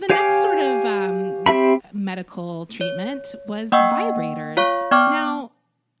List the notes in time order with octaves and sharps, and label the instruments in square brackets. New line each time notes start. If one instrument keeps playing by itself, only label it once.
[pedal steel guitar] G4 C#5 F5 G#5 D6
C4 G4 E5 B5
[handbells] C#5
A#3 D#5 F#5 G5 C#6 E6
F4 C#5 F5 C#6
B3 D5 G5 C#6 D6 F6